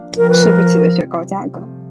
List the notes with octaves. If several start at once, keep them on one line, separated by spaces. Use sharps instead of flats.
F3 A#4
B4
A#4